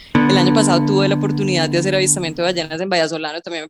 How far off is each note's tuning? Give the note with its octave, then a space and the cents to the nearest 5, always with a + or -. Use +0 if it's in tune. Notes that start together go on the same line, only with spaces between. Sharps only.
D3 +5 B3 -20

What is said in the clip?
El año pasado tuve la oportunidad de hacer avistamiento de ballenas en Vallasolano, también me